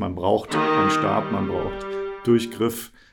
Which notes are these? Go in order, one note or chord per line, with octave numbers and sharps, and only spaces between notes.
D#3
G3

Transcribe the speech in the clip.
Man braucht einen Stab, man braucht Durchgriff,